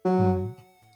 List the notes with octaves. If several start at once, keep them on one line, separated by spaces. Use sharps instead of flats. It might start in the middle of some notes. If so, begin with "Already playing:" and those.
F#3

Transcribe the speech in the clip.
うん。